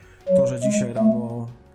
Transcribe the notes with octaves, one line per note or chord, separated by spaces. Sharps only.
F#3
G#3
A3